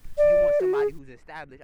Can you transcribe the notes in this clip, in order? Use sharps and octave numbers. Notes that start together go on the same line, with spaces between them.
D5
F#4
G#4